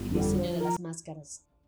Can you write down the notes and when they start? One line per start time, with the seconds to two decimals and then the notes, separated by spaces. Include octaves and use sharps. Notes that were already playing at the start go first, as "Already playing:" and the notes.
Already playing: G1
0.10 F2 D3 G3
0.35 F3
0.60 A#4